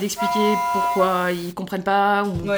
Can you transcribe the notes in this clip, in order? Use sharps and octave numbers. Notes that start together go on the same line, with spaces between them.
F5 B5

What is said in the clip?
d'expliquer pourquoi ils comprennent pas ou Ouais.